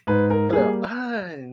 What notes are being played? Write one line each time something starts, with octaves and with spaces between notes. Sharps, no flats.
G#2 B4
A#4
G3 A#3 G#4